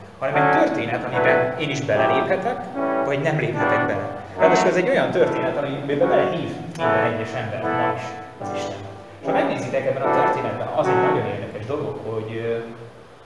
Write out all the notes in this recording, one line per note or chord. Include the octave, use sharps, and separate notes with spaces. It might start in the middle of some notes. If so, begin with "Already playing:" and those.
D3 F#3 A3 C#4
D3 F#3 A3 E4 B4
F#3 A3 C#4 E4 G4
A2 E3 G3 C#4
E2 B2 G3 D4
F#2 D3 F#3 A3 C#4
E3 A3 E4
C#3 F#3 C#4 F#4
C#3 E3 B3 E4 A4
E3 B3 E4 A4
E2 D3 G3
C#3 E3 G3 C#4 G4
E3 G3 D4 F#4 A4
F#3 C#4 F#4 A4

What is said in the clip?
hanem egy történet, amiben én is beleléphetek, vagy nem léphetek bele. Ráadásul ez egy olyan történet, amiben belehív minden egyes ember ma is az Isten. És ha megnézitek ebben a történetben, az egy nagyon érdekes dolog, hogy